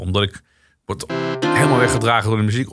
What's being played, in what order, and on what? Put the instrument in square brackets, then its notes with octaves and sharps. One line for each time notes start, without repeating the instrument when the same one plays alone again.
[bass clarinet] C3 [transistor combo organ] E3 C4
[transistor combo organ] D#3 C4 [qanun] D4 F4
[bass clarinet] C3